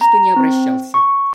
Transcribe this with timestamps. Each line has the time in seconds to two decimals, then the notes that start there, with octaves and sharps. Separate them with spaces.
0.01 A#5
0.36 C4
0.94 C#6